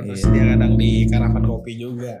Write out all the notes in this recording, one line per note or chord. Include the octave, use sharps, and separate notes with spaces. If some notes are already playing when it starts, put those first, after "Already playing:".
A#1 A2